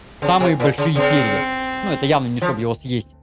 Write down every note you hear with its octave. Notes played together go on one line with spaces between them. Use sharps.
C#3 C4
C3
A#2
C#3
C#3 C4
F3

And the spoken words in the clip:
самые большие перья. Ну, это явно не чтобы его съесть.